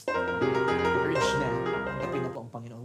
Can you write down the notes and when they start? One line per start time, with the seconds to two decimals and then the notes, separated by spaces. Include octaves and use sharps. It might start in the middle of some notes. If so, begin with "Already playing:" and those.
0.08 C5
0.14 F2 A#4
0.28 A#4
0.41 C3 F#3 G#4
0.55 A#4
0.68 F2 G#4
0.79 G#4
0.85 A#4
0.94 C3 F#3
1.15 C5
1.20 C2 A#4
1.47 C3 F3
1.66 G#4
1.73 C2 A#4
1.87 C5
2.00 C3 F3 C5
2.13 G#4